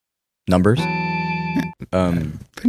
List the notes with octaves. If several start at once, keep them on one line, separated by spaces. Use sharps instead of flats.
E2 E3 F#3 A5 D7